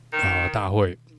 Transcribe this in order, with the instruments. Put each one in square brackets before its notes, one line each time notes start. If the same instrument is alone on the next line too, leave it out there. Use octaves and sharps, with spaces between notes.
[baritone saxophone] D#3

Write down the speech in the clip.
呃大会